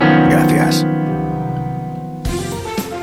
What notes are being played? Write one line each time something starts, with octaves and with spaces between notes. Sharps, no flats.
D#3 F3 F#3 B3 C#4